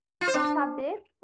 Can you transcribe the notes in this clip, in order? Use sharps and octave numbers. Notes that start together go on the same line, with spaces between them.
F4
C5
D4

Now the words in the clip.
Então, saber,